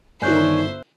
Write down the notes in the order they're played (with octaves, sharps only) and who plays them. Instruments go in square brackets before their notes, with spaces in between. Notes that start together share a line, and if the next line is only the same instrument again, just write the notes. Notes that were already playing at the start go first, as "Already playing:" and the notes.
[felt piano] G1 F#6 [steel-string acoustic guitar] D3 C#5 [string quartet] C5 E5 [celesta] G#5 G6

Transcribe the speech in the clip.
uno